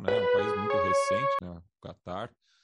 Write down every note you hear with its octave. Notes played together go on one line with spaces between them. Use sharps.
B4
G#4
C#5